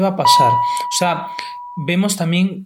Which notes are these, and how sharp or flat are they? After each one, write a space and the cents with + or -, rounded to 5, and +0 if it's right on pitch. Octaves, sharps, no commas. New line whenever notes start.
B5 -20